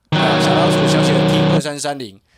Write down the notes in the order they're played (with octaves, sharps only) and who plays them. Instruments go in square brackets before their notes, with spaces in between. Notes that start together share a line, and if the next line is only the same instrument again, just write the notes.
[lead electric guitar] D#3 F#3